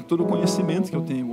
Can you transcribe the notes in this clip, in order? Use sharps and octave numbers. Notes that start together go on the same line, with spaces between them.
G#2 E3 F#3 G#3
F#3
F#3
E3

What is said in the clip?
todo o conhecimento que eu tenho